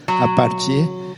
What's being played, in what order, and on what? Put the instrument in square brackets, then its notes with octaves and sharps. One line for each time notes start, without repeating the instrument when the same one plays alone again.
[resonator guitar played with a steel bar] F#3